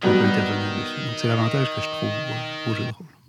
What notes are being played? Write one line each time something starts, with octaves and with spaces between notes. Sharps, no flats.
D#3 F#3 G3 B3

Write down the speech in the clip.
puis on peut intervenir dessus. Donc, c'est l'avantage que je trouve au, jeu de rôle.